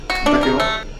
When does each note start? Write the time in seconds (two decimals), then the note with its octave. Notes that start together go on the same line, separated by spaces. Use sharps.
0.10 F#4
0.26 D4
0.43 A#4
0.60 A3